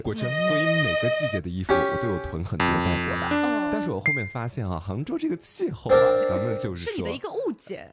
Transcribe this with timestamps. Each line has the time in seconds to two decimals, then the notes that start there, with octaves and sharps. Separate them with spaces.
0.24 D#5
1.69 C#4 G4
2.60 F2
3.31 D4
4.06 C7
5.90 C4 D4 A#4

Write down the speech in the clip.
果真吗所以每个季节的衣服我都有囤很多带过来。嗯但是我后面发现啊，杭州这个气候啊，咱们就是说是你的一个误解。